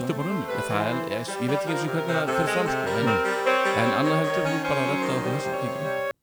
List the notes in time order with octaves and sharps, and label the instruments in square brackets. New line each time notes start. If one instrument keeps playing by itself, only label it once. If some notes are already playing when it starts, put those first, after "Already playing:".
Already playing: [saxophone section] C4
A3
[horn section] C5
[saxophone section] A3
[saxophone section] G3 [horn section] B4
[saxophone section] E3
[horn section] C5
[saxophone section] E3
E3
G3
G3
[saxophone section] F3 [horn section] A#4
[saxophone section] C3
[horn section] A#4
[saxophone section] C3
[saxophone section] C3 [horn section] A4
[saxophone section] G#3
C3
[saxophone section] G3 [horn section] A#4
[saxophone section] C4
G3
[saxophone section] C4 [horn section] C#5
[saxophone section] G3
C4
[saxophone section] D#3 [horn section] C#5
[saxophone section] D#3
C#4
[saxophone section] C#4 [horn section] C5
[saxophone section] F#3
D#3
[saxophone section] G3 [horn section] C5
[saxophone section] C3
[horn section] C#5
[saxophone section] C3
G3